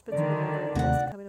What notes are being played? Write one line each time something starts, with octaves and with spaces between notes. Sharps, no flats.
D3 D#3 D5
D#2 C3 A3 F#4 F#5